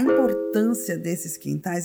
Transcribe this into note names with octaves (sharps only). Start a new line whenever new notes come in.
E4 G#4 C5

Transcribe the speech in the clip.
importância desses quintais,